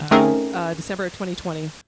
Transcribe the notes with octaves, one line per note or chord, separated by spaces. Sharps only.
A3 C4 C#4 D#4 G#4 A#4